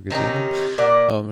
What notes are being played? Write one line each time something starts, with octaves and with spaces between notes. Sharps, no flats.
C3 D#3 C#4 D#4
A#2 A#3 D5 F#5